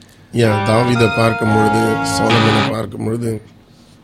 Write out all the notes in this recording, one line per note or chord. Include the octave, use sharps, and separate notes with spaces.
G3 F#6
A#4 F5 D#6
A1 C#4
G#2 C#3 G4 G#4 B4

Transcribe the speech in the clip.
யா தாவிதை பார்க்கும் பொழுது சோலமனை பார்க்கும் பொழுது